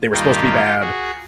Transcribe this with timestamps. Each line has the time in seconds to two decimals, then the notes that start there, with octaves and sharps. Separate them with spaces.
0.12 G2 D#3 G3 A#3 F4 G4
0.80 F#4 G#4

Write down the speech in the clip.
They were supposed to be bad.